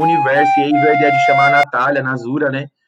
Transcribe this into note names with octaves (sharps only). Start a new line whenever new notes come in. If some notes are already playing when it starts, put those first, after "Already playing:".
G#5
G5
F5